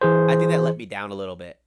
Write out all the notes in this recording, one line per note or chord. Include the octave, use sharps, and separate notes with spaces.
E3 G#4 C5